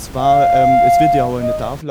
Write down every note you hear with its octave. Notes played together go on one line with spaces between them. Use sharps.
F5
D#5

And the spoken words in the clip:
zwar, ähm, es wird ja auch eine Tafel